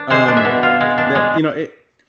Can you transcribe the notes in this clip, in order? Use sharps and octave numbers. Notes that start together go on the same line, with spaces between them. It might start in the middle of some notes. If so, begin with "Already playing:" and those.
Already playing: D4
G#3 C5
D4
E5
B2
F4
G#3
D4
G#3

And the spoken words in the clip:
Um, that you know it,